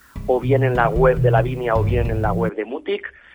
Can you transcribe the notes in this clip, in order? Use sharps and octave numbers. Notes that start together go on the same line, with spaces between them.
G#3
B2
D#3
D#3
B2
D#3
G#2
B1
G#2
F3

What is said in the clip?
o bien en la web de la Vinia o bien en la web de Mutic.